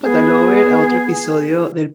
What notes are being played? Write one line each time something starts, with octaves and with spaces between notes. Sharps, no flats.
B3 G#4